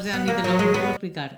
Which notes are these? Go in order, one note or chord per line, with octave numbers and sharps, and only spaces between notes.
B3
A#3
F#3
G#3
B3